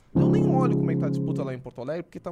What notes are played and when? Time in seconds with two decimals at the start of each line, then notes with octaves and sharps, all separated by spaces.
0.15 C#3 F3 G#3 D#4